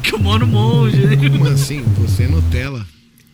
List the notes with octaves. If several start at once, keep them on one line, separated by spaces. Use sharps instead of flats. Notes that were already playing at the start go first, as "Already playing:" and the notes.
F2
G2
G#2
A2
B2
C#3
B2
C3
C#3
G2
F#2
F#2
F2
E2